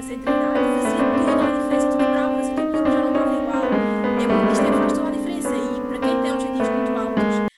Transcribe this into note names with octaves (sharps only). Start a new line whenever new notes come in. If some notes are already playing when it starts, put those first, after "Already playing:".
Already playing: C4
C4 D4
B3 C#4
A3 B3
C4 D4
C4 D4
C#4 D#4
C4 D4
C4 D4
C4 D4
D#4
C#4 D#4
C4 D4
C#4 D#4
C4
B3
G#3 A#3
B3
A#3
G3 A3
G#3 A#3
C4 D4
C4 D4
B3 C#4
A#3 C4
A3 B3
G#3 A#3